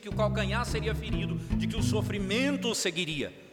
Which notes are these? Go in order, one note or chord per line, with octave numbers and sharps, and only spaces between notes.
C2
C#2 D#3
A#2 E3
A2 E3
G2 B2
F#3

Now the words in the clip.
que o calcanhar seria ferido, de que o sofrimento seguiria.